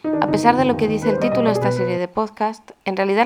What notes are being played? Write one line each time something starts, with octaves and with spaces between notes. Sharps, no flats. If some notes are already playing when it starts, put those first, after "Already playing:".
D#4
D#3 D4
G1 D#4
F2
G1
D#2
D#3
D#2 B4
C5
G3 D#5
B1 D#5
B1 D5
G#4
B2 B4
B4